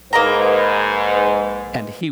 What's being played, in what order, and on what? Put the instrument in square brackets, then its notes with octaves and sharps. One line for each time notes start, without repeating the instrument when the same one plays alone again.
[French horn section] G#2 B4 [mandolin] A#3 D#5 A#5